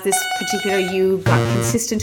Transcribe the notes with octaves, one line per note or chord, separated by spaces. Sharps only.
F#5
A#2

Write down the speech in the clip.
this particular ewe got consistent